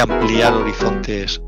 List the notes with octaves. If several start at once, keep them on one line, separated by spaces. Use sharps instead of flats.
B3 E4 F#4 G#4 A#4
A4 B5 C6
F#3 A#3 D#4 E4
B3 F#4 B4 F#5 G#5 A5
A#4 C#6
C2 B3 F#4 G4 C#6